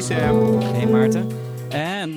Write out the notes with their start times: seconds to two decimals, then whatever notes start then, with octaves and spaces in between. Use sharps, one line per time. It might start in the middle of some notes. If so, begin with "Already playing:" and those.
Already playing: B2
0.11 B3
0.23 A3
0.41 A3
0.53 G3
0.82 A3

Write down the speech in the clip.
Sam. Hey Maarten. And